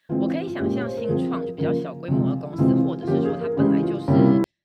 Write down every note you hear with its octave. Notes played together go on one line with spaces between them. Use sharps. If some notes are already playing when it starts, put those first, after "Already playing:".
E3 G#3 C4 F4
F4
A#2 G#3 C#4 G4
C#5
C5
A#4
F3 C4 G#4
A#4
C#3 F3 A#3 A#4
C3 F3 G#3
E4
C3 E3 G#3 C4 F4
F4
F3 A#3 C#4 G4
G#4
A#4
C#3 E3 G#3 C#4 G4
F4
C3 G3 A#3 C#4 E4
F4
E4